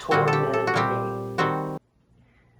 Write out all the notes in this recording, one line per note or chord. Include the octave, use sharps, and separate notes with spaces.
A#2 G3 C4 F#4
A4
G4
A4
F#4
A#2 G3 C4 G4
D#3 G3 C4 F#4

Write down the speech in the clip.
torment me.